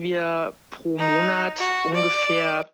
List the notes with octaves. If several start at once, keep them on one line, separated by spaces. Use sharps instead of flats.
D#4
F#4
D5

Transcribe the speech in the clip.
wir pro Monat ungefähr